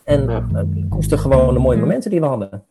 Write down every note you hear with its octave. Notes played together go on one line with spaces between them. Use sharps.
A#1 A#2 F#3
F#2 D#3 G#3
G#1 G#2 D#3
C#2 C#3 E3 A#3
E3 G#3